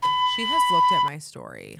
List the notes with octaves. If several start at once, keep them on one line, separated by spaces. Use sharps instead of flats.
B5